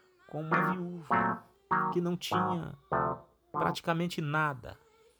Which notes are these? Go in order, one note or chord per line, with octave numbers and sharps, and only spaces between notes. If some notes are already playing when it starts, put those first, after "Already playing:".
D#3 F#3 A#3 D4 F4
A#2 F#3 A3 C4
D#3 F#3 A#3
G#2 D#3 F#3
D2 C3 F3 A3
D3 F3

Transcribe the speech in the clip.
com uma viúva que não tinha praticamente nada.